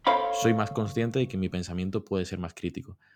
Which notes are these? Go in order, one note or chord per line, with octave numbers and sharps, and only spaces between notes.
A4 C5 C#5 F5 B5